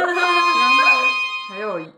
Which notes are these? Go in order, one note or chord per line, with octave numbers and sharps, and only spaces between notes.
C6 D#6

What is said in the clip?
然后还有